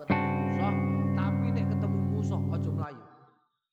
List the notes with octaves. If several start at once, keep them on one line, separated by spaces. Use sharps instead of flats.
G2 C#3 C4 F#4 A5